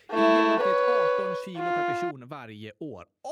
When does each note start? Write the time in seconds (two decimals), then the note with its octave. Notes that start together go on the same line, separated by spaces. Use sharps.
0.12 A3 E4
0.60 B4 C#5
1.58 F4